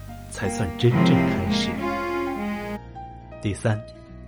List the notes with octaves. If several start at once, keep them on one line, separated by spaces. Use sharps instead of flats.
A#3
A2 C3 F3 G#3 A#3 C4
G#3 A#3
C#4 F4
G#3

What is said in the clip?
才算真正开始。第三，